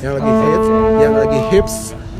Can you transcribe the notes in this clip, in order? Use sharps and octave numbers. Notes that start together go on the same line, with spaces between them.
A3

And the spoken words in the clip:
yang lagi hits, Oke. yang lagi hips,